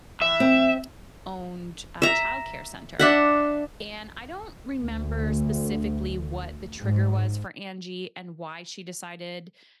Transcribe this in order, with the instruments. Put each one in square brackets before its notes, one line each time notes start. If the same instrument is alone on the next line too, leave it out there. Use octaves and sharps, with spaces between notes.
[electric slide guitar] E5
[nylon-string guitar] C4
[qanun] E5 A#5
D4 E5 F#5
[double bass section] D2
G#2